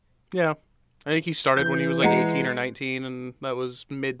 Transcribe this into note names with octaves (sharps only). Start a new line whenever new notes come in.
E3 G6
G#3 D#5 F#5 A#5 C#7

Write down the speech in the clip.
Yeah. I think he started when he was like 18 or 19, and that was mid